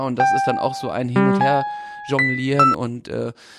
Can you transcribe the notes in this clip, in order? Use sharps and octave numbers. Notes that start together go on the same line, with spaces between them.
G5
G3
G#5
B6
E6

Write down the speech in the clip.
Und das ist dann auch so ein Hin und Her jonglieren und äh,